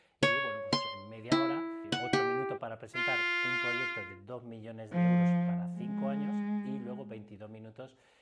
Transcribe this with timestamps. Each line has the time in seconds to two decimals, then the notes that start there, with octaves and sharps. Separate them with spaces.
0.23 C#5
0.73 C6
1.32 E4
1.92 F#5
2.13 G4
2.95 F4
4.92 F3
5.77 G#3